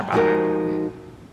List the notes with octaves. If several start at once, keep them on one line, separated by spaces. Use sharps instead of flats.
F3 G#3 D#4 F#4 G4 A#4